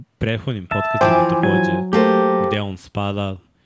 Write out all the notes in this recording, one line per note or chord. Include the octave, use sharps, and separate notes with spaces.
E5 A5
E3 F3 C5 G5 G#5 D6
F#3 G#5
A3 A#3 G4 C5